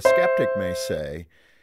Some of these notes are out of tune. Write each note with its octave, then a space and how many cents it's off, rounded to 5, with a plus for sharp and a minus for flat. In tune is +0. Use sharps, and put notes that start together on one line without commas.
C5 +0 E5 +0